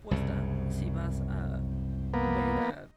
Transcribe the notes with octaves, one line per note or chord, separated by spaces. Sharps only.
C2 F#2 C#3
A#3 B3